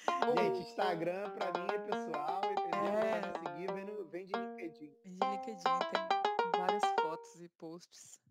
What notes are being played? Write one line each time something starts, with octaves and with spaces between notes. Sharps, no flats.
F4
A#3
A#3
G#3
G3
F3
F3
G#3
A#3
F4
G4
G#4
G4
F4
E4
G3
F3
F3
E3
F3
G3
A#3
C4
C4
E4
E4
G4
G#4
A#4
G#4
G#4
G4
A#4